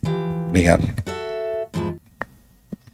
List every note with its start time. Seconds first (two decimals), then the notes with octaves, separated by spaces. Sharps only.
0.05 E3 F3 G4
1.06 F#4 A4 E5
1.74 E2 G#2 F3 G#3 E4